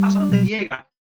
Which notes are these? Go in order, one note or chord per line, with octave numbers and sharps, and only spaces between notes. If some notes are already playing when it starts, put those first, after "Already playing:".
Already playing: G3
B2 F#3